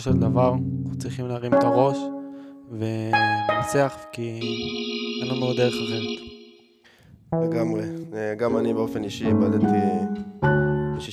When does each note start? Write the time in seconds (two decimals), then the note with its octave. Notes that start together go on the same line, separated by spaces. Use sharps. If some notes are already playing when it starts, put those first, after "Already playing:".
0.09 F#2 C3
1.52 C#4
3.13 G#5
3.49 D#5
4.41 A#3 B3 F4 G#4
7.32 E3
8.48 A#3 C#4 G#4 A#4
9.23 G#2 A3 C#4
9.62 G3 G#3 G#4 F#5
10.42 D2 C#5 A5 F#6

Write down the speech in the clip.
של דבר אנחנו צריכים להרים את הראש ולנצח, כי אין לנו דרך אחרת. לגמרי. אה, גם אני באופן אישי איבדתי מישהי